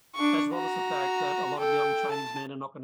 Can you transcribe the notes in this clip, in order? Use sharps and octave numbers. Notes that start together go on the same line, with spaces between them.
D4 C#6
F#4 A#5
A4 G5
A5